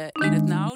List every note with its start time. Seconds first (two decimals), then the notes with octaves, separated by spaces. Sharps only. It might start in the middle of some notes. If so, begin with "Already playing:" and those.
0.16 D#4
0.18 D4
0.21 D#3
0.24 G#3